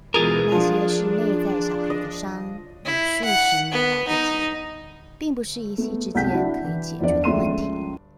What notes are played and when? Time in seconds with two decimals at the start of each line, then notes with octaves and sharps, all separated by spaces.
0.14 B2 E3 G#3 F4 G#4 A#4
0.52 F3 D4
1.90 D#5
2.85 E4
3.24 F#5
3.71 B3
4.08 D#4
5.78 A3 B3
6.15 C2 G#3 G5 G6 B6
6.29 D4 E4 F#4 F#5 A5
6.64 E3
7.00 E2 F3 D4 D5
7.24 C#2 F3 A3 E5 C6 D#7